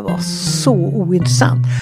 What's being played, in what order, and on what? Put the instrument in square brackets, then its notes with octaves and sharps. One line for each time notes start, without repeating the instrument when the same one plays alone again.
[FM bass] F3
D#3
C#3
B2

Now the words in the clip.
var så ointressant.